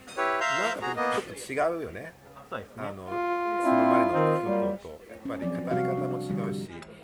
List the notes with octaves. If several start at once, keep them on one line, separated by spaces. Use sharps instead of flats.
E4 G4 B4 C#5
E5 F5 A#5 C6 E6 G6
F#4 G#4 A#5
A#3 B3 D#5
F4
C4 D4 E4
D#3 C4 D#4
F#3 G3 A#3
C#4
F3 F#3 C4 D5
C3 G3 C4 F#4 F5
D4
D3 F3 G3